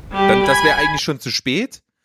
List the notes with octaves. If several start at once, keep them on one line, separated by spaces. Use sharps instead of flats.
G3 G4
G#5 B5